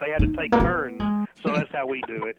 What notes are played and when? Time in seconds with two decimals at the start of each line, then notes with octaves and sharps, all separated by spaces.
0.19 D#4
0.45 G#3
0.52 A#3
0.60 B3
1.00 G#3